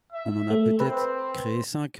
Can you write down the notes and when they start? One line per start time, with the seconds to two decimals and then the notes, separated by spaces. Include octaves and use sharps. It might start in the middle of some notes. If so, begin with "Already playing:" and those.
0.13 E5
0.50 A3
0.80 C4 B4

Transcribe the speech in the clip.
On en a peut-être créé cinq